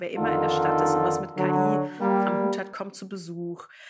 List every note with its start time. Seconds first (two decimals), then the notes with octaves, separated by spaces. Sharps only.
0.18 F2 D3 D#3 D#4 F4 A4
1.37 D3 F#3
2.00 G3 A#3